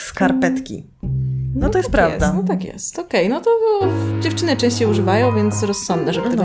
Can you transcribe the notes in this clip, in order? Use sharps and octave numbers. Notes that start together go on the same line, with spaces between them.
C4
C2
A2 G#3
D#2 B3
F3 F#3
G#2 C#4 E4 A#4
F3 G4
D#5 B5 C6
E4 F4 G4
A#4 C5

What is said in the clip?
skarpetki. No, no to jest tak prawda. Jest, no tak jest. Okej, okay. no to dziewczyny częściej używają, więc rozsądne, żeby no. tego